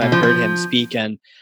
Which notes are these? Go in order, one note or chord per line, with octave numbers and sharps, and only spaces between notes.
B2
F3
F3